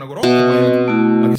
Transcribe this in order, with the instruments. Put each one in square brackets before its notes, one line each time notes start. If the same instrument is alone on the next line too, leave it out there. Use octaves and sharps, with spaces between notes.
[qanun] B2 [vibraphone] E5
[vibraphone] C4 B4 D#5
A3 E4 F#4